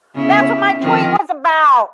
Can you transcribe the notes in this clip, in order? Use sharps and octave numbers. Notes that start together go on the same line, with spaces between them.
C#3 B3 E4
D#3 F3 C4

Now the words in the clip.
That's what my tweet was about!